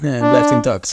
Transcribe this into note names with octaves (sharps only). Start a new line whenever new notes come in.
D4